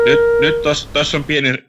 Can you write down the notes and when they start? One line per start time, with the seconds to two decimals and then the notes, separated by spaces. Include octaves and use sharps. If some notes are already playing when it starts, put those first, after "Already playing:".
Already playing: A#4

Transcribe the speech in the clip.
nyt, nyt tuossa on pieni,